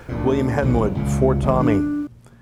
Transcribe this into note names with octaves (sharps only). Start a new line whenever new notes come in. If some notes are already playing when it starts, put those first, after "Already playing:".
D2 A#2
B1 G#2 D3
G1
C#2 A#2
G#1 G#3
D4